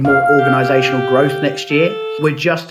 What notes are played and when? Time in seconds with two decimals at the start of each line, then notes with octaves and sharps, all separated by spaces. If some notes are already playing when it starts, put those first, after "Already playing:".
0.05 F5
0.39 G4
1.70 A4